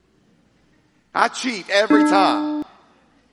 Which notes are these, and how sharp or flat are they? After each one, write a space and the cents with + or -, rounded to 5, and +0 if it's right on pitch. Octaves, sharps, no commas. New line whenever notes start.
D4 +45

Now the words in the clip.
I cheat every time.